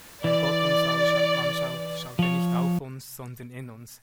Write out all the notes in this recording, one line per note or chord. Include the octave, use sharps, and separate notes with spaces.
E3 D5
F3 C#5